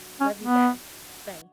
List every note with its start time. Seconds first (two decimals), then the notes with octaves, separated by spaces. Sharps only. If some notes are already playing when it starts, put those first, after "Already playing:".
0.20 C#4
0.43 B3